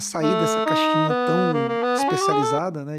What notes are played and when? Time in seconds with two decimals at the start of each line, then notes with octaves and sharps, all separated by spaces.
0.22 A3
0.66 D#4
1.09 B3
1.53 A#3
1.68 A#3
1.83 B3
1.99 C#4
2.09 F#4
2.21 G4
2.32 G#4
2.42 A4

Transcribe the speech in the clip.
sair dessa caixinha tão especializada, né?